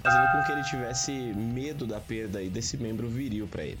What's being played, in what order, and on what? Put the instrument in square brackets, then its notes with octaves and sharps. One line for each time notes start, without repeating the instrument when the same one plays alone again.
[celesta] F5 G5 D#6 F6 G6 E7